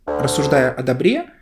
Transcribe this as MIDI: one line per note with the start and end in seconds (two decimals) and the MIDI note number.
0.07 0.68 38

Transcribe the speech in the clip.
рассуждая о добре,